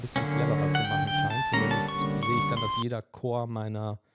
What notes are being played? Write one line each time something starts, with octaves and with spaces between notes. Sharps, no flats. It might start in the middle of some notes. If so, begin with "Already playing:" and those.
D3 F#3 A#3 C#4
F#5
G5
G5
A5
D3 G3 A#3 C#4 A#5
A5
C#6
C#6
C6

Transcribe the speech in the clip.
bisschen cleverer zu machen scheint. Zumindest sehe ich dann, dass jeder Core meiner